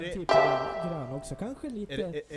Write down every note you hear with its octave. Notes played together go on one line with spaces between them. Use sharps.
G4 E5